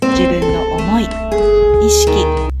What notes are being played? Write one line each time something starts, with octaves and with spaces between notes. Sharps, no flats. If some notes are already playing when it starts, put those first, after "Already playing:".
C4
A4
A3
G#4
D#3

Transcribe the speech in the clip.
自分の思い、意識、